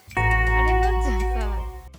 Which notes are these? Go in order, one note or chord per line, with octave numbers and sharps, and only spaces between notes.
A1 F#4 A#5